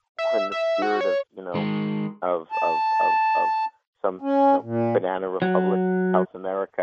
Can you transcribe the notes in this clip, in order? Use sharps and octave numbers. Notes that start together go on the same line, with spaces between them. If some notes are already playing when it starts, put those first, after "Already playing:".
E5
E5
F#4
C#5
D#3 G#3
A5
C#4
A#2
F#3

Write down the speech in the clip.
or in the spirit of you know of of of of some you know banana republic South America.